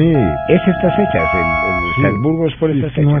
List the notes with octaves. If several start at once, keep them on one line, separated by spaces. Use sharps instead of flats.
E5 F5 G#5
C#6